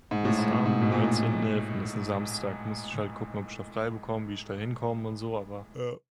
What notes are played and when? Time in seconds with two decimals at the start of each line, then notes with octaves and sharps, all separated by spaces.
0.11 G#2
0.25 A2
0.39 G#2
0.52 A2
0.66 G#2
0.81 B2
0.92 A#2
1.03 A2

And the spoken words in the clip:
Ist am 19.11., ist ein Samstag. Muss ich halt gucken, ob ich da frei bekomme, wie ich da hinkomme und so, aber Ja.